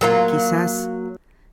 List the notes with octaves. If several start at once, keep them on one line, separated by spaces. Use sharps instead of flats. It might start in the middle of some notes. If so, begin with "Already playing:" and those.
F#3 A#3 F4